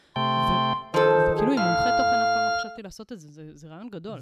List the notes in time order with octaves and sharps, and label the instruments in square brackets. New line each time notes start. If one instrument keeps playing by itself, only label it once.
[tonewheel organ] C3 A3 G5 [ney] C6
[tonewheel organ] D#3 [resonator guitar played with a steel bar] F3 A4 [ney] C5
[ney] G#4
[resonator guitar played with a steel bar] A2 [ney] F5 [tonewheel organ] F6